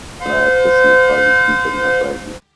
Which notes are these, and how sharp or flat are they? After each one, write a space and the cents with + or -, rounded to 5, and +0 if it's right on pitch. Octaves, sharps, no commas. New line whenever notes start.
C5 -30 F5 +40